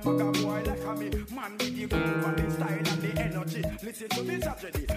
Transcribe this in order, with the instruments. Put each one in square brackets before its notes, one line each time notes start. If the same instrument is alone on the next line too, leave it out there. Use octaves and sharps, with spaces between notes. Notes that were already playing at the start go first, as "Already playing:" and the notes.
[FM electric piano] C3 F3 D4 B4 D#5 C#6
[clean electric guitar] D#3 [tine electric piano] E3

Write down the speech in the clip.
maga boy like me. Man with the groove and the style and the energy. Listen to me tragedy.